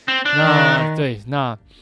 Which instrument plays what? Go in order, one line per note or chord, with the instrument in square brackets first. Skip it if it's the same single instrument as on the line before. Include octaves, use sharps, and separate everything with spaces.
[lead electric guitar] C4
D4
[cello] D#3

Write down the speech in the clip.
那对，那